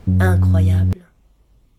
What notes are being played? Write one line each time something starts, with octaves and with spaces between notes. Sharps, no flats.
F#2